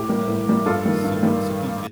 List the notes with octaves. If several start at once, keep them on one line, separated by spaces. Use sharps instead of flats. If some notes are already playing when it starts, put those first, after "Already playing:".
Already playing: A2 G4
G3 A#3
A2
G3 A#3
G2 F4 A4
D#3 G3
G2
D#3 G3